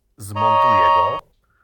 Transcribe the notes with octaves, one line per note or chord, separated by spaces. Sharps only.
C#5 D#5 A#5